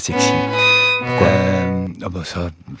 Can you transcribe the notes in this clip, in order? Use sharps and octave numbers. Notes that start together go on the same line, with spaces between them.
A2 B3 C#4
B4 D#6
B2 B3